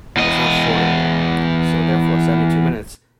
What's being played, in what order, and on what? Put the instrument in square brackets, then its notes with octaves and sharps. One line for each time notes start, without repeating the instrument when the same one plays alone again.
[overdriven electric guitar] E2 D#5